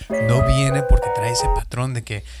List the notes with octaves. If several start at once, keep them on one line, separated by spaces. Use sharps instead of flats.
A3 G4 C#5 D5 B6
E5 D#6
B4 C5 G5
B4 D5 F#5 A#5
G#4 G5 A#5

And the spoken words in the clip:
no viene porque trae ese patrón de que